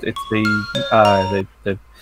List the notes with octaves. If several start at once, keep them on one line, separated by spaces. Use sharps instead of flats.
C#6
F6
C#5
A#5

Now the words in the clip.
it's the, uh, the the